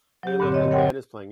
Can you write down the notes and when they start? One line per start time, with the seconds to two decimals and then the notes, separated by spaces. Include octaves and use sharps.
0.23 F#3 G4
0.40 G2 A#2 D3 C4
0.52 C#5 D#5
0.71 A#4 C#5 F#5 G5 C6